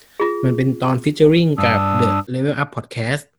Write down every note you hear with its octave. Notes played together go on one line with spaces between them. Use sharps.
F4 G#4
G2 D4 D#6 E6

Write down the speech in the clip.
มันเป็นตอนฟิชเจอริงกับ The Level Up Podcast